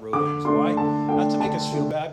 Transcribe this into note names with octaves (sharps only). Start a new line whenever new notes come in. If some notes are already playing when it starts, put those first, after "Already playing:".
D3 D6
A3 D4 C6
D3 A5
A3 D4 G5
D3 A5
A3 D4